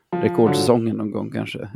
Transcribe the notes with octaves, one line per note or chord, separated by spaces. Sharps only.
F3
D3 F#3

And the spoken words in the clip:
rekordsäsongen någon gång kanske.